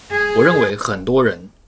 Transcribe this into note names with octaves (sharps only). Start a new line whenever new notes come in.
G#4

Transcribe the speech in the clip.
我认为很多人